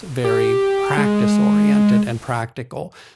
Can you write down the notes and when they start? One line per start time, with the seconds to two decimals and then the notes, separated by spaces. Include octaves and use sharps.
0.24 G4
0.97 G#3